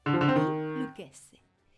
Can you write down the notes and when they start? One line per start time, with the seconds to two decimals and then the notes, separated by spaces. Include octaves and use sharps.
0.06 D3
0.13 F3
0.21 D3
0.28 C4
0.36 D#3